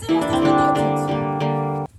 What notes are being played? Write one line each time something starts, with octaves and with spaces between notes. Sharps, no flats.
E3 G3 A#3 E4
D4
C4
D3 G3 A#3 D4
D3 G3 A#3 D4
D3 G3 A#3
D3 G3 A#3